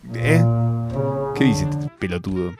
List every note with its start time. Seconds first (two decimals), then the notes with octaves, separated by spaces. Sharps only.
0.11 A#2
0.93 C#3
1.33 D3